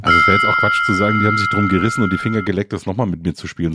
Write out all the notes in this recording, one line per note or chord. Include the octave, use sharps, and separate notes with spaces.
E6 F6 C7